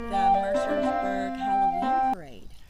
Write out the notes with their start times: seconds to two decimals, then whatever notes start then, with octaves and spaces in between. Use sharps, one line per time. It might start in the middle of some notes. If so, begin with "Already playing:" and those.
Already playing: A#3
0.12 G5
0.34 D5
0.54 C4 E5
0.65 D4 D5
0.76 E5
0.83 C4 G5
0.91 F5
1.40 G5
1.71 F5
1.82 C4 G5